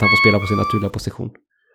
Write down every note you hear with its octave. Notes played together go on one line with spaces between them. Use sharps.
C#6
D6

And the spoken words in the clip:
han får spela på sin naturliga position.